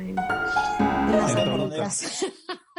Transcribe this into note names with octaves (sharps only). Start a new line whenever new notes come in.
F#5
F6
G#5
C#2
D#5
F7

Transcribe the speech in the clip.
el, en las. Américas.